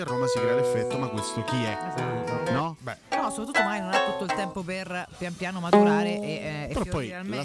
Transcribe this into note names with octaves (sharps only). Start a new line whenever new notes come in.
B4
B2
A3
E4
D#4
F#4
E2
A#4
F3
C#4 G4
E4 E5 F#5 A5
C4 F#4 A4 C#5
D#3 C4
G#3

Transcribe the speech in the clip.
a Roma si crea l'effetto, ma questo chi è? Esatto. No? No, soprattutto magari non ha tutto il tempo per pian piano maturare e, eh, e Però poi fiorire al la meglio.